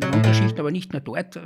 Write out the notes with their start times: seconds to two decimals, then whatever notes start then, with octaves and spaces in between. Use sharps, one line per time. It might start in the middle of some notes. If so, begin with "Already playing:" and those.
0.02 F#3
0.13 A2
0.24 A2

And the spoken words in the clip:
den Unterschichten, aber nicht nur dort.